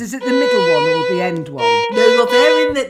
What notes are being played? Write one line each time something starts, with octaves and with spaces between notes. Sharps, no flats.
B4
A#4
B4
B4